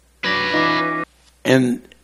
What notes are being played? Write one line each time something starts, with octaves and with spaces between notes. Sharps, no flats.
F#3 D4 B4 D5 G#6 A#6 B6
E3 C#4 D#4 F4 D6 A#6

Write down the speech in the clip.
and